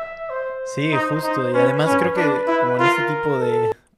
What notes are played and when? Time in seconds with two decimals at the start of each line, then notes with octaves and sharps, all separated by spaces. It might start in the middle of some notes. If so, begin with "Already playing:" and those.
Already playing: E5
0.29 C5
0.92 D#4
1.23 D#4
1.54 C#4 B4
1.86 C#4
2.16 D4
2.47 E4
2.79 F4 A#4
3.41 A4